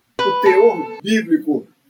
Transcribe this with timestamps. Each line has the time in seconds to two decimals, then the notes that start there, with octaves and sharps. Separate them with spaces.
0.19 B4
0.46 A4